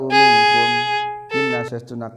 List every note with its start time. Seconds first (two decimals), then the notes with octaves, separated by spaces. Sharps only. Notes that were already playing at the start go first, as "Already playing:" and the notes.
0.12 G#4
1.31 A4